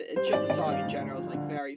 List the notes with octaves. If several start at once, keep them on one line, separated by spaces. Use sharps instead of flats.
G3 C5
C5
G#1 D5
D#3 D5
D#5
G2
F5
D2
D2
F3
D3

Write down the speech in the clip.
it's just the song in general is like very